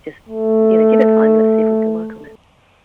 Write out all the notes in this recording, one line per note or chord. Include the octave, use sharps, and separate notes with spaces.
A3